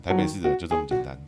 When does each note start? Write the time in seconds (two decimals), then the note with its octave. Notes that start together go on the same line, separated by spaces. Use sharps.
0.10 F#3
0.19 D#3
0.44 F#4
0.71 G#4
0.91 F#4